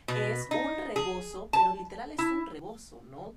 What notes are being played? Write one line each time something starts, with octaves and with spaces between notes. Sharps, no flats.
B2
D#4
G#4
A5
E4